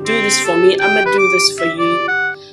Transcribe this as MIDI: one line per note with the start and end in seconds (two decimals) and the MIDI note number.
0.06 0.40 60
0.45 0.69 69
0.79 1.04 79
1.06 1.18 71
1.18 1.44 86
1.59 1.71 76
1.79 2.04 74
2.08 2.30 78